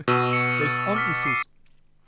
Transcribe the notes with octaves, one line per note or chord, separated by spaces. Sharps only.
B2 C#6 E6 D#7
E6 C#7
A6
D6 F6 B6
D6 C7 D#7